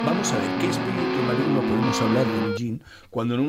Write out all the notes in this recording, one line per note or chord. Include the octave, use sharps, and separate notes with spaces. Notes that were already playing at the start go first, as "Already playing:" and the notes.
Already playing: A#3 A4
F#3
C#4
A#2
F#3
C4 F#4
A3
A2
A2
C4 A#4
A2
A2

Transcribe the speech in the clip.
Pero vamos a ver, ¿qué espíritu maligno podemos hablar de un jin cuando en un